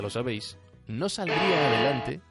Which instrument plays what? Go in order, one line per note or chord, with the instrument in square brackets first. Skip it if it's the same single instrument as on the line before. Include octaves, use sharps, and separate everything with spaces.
[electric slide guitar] A4 E5 F5 G#5